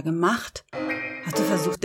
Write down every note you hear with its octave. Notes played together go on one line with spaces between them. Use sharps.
B1 C4 D#4
G6 A#6 C7 D7 D#7
C4 D#4 A4 C#5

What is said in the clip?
gemacht? Hast du versucht,